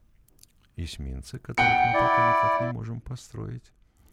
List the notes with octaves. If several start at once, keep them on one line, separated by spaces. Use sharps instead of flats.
F#5 G5 C#7
E4 D5